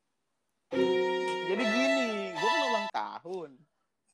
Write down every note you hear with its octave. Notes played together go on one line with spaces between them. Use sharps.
F#3 C4 A#4
E5 A5
E5 A5 B5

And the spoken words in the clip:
Hmm. Jadi gini, gue kan ulang tahun.